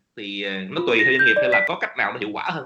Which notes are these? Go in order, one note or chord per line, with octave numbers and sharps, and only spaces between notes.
F4
A#6
G6
D5
B6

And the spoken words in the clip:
thì nó tùy theo doanh nghiệp hay là có cách nào nó hiệu quả hơn